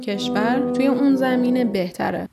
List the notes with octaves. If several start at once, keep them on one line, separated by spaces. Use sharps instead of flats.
E2 D#3 G3 B3
C2 C3 D#3 F#3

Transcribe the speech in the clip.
کشور توی اون زمینه بهتره.